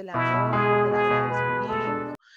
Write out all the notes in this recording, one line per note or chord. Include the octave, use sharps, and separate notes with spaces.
B2 E4
B2
G#3 G#4
G#3
B2 G#4
B2
B2 B4
B2
G#3 A4
D4